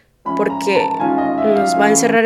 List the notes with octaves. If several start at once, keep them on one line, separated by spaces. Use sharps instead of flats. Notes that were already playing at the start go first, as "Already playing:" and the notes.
F3 G#3 C#4 E4 B5
A#5
A5
D#3 G#3 C#4 F4 G#5
D#5
E5
F5
E3 A3 C#4